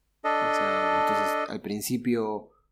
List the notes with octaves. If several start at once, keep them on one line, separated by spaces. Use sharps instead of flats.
D4 A4 D#5